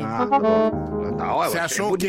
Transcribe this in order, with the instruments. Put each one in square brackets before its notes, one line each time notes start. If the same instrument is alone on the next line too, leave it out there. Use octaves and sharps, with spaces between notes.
[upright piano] G#3 [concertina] B3
[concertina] C#4
[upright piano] G#3
[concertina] A3
[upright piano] D#4
D#2
G#3
D#2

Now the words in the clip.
Ah, tá bom. Da hora, Você achou o quê?